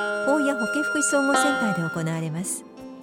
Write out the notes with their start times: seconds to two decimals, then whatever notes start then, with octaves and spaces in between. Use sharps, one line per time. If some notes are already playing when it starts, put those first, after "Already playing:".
Already playing: G#3 F6
0.58 F6
1.34 C4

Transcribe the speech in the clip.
法や保健福祉総合センターで行われます。